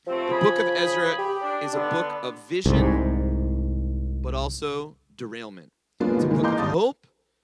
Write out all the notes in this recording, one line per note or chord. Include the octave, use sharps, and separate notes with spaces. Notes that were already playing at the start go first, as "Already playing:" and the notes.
C3 F3 A3 C4
C#3 G#4 B5
G4
D4
D3 B3 D4
C2 G#2
F#3 G#3 A#3 B3 D4 F4
G#2 C3 D#3 F3
E3 G#3 A#3
D#5 F5 A#5 C6 D6 G6
G#1 G2 A5 D#6 G6 A6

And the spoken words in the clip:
The book of Ezra is a book of vision, but also derailment. It's a book of hope,